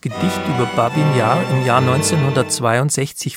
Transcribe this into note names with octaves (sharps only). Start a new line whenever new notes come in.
F#2 E3 G3 B3 D#5
F#5
B2 G3 C4 A5
G2 D#3 A3